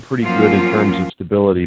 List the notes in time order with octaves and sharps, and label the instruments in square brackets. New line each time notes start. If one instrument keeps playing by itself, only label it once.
[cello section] F3 F#3 A#3 C#4 F4